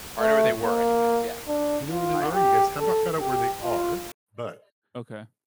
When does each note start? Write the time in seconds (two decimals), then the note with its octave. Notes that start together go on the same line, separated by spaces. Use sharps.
0.19 A3
0.62 A#3
1.48 D4
1.91 F4
2.34 G4
2.77 A4
3.20 G4
3.63 F4